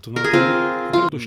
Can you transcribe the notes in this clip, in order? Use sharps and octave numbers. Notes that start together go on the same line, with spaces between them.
A#4
G#4
C4 F4
F4